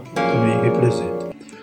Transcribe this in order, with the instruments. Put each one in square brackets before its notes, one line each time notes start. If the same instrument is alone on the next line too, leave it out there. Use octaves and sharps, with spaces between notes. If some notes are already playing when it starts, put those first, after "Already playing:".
[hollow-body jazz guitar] F2 F#3 [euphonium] A#2 [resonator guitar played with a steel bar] A#3 C#4 [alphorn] G#4